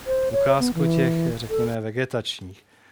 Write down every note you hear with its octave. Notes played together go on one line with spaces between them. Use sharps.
C5
C#5
B3
E3
A4